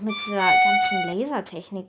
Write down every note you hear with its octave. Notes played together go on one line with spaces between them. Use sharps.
D6
F#5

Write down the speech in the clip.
mit dieser ganzen Lasertechnik